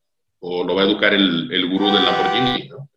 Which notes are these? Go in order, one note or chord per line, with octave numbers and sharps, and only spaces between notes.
F4 G4 B4 F#5 G5